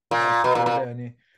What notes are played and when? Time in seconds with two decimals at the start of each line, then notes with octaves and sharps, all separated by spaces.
0.11 A#2
0.44 B2
0.55 A#2
0.66 A#2